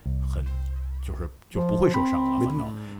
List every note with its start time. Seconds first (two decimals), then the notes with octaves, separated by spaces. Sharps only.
0.06 C2
1.54 F3
1.94 C4 B5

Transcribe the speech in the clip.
很，就是就不会受伤了，没反倒嗯。